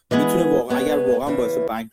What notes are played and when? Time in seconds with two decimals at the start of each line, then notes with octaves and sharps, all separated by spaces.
0.11 E3 G#3 B3 G#4
0.69 G#3 B3 G#4 C#5
1.27 E2 C#3 E3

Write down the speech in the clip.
می‌تونه واقع اگر واقعا باعث بانک